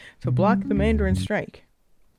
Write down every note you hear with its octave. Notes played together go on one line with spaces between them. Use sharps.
B2
G3
C#4
D2
F#2